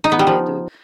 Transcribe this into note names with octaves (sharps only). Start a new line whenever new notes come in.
D#4
B3
G3
F3